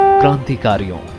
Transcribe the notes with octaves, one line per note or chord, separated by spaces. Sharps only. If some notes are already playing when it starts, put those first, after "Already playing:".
Already playing: G4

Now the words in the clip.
क्रांतिकारियों